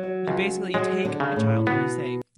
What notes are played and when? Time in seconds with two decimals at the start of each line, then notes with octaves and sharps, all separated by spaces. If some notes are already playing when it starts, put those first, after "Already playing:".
Already playing: F#3
0.28 C#2
0.74 F#3 G#3
1.05 D3
1.20 C#3
1.36 A2
1.67 B2 B3